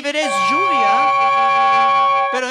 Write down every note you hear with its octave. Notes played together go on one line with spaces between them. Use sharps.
C#5 G5